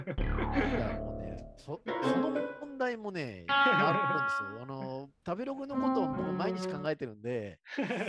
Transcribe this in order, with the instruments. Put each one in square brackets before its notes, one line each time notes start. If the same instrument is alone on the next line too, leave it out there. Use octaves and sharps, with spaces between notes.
[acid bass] D1
[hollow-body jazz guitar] E4 F4 A#4 B4 C#5 A#5
C4 C#4 G#4 A4 C5 C#5
B4
[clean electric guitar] C#4
[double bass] C4
F#3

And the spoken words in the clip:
いや、 もうね、そその問題もね、あるんですよ。あの、食べログのことを僕毎日考えてるんで、